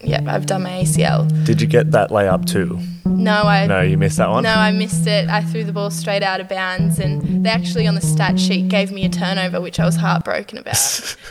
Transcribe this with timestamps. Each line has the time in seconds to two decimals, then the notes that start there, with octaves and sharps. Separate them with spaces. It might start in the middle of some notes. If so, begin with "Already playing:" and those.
0.07 D3
0.81 D#3
0.95 E3
1.08 D#3
2.31 F3
3.05 F#3
3.43 E3
3.80 D#3
4.18 F3
4.55 F#3
4.92 E3
6.79 E3
6.98 D#3
7.04 D3
7.23 F3
7.29 F#3
7.54 F3
7.78 E3
8.03 D#3
8.29 F#3
9.03 F3
9.78 E3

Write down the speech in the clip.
Yep, I've done my ACL. Did you get that layup too? No, I No, you missed that one. no, I missed it. I threw the ball straight out of bounds, and they actually on the stat sheet gave me a turnover, which I was heartbroken about.